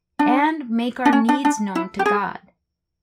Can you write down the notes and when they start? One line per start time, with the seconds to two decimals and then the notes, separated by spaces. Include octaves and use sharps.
0.19 D4
1.05 D4
1.13 C#4
1.29 D4
1.45 D4
1.75 E4
1.99 G4
2.06 G#4